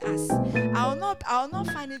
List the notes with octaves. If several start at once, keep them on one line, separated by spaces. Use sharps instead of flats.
D#3 G#4 B4
C2 B2 A3 C4 G5 G#5
A#2 A3 B4 A6 D#7
C#5
A2 F3
G#6